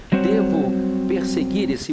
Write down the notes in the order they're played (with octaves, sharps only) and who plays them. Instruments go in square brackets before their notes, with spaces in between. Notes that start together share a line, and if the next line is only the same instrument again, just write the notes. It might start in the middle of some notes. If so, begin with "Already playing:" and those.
[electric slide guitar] F#3 G3 C4 F#4 C5 C#5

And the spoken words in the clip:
Devo perseguir esse